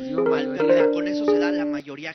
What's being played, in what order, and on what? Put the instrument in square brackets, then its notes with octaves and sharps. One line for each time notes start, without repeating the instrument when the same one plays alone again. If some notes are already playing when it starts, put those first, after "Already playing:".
Already playing: [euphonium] C4
[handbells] G#4
A#4
[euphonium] D4 [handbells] A#4
[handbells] C5
A#4
G#4